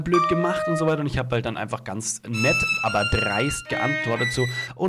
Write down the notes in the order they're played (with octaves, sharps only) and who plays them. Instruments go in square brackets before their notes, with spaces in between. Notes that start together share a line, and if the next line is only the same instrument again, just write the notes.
[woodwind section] D#5 [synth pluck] D6
[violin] E6
F6
D#4
B6